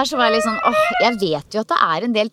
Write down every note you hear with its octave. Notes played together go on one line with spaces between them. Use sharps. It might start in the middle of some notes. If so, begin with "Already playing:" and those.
E5
D#5
E5
D5
D#5
F5
F#5
F5